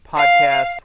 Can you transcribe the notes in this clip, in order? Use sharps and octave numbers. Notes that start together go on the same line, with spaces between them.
F5